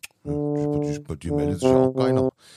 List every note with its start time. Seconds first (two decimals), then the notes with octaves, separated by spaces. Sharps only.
0.27 D3
1.28 D3
1.63 C3
1.96 C3